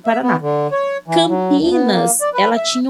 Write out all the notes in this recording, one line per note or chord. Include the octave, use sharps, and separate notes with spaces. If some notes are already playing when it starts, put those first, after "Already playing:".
E5
B3
D3
C#5
E3
F#3
D2
B3
A#3
D5
B4
E5